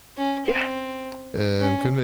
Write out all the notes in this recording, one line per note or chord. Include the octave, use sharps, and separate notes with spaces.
C#4
C4
C#4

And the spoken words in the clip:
Ja. Ähm, können wir